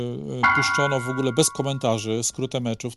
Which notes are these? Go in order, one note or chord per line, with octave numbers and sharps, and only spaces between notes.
B5 C#6 F6 F#6 C7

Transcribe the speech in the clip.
y, puszczono w ogóle bez komentarzy skrótę meczów.